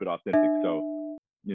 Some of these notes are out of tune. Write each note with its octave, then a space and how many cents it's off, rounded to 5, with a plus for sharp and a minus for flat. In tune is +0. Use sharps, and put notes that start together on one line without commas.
D4 +40 E5 -20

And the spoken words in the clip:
it authentic. So you